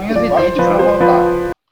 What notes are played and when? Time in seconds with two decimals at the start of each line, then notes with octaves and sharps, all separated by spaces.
0.15 F3 D5
0.37 C5
0.59 F3 B4
0.79 C5
1.00 F3 B4